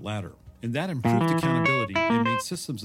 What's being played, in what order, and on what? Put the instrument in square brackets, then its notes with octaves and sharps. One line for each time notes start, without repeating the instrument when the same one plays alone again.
[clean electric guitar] A#2
E3
E3
C#5
E4
A#3
C5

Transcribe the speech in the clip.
ladder, and that improved accountability and made systems